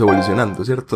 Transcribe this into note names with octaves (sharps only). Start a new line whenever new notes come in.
C5 F5 G5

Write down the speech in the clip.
evolucionando, ¿cierto?